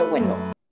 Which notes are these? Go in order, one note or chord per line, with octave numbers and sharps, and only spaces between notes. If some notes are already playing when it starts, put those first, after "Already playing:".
Already playing: A3 B4
F#2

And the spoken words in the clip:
o bueno,